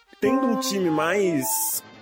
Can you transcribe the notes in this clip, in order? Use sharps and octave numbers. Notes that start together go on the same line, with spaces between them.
C4
C4
G#5
D5
E4
A5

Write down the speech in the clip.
tendo um time mais